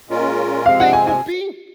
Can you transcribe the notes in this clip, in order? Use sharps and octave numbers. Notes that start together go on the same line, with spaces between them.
A#2 G#3 C#4 F4 A#4
C3 F3 G#3 C4 F5
F#5
G#5
G#5